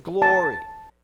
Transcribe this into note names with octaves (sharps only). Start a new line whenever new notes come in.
A5